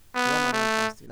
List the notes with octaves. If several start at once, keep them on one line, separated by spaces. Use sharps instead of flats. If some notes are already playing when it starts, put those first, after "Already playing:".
B3
A3